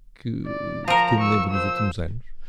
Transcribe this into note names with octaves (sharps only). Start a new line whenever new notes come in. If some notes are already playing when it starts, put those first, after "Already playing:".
D5
F3 A#4 A#5
C#6 E6
C5 E6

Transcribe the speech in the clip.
que, que eu me lembro nos últimos anos.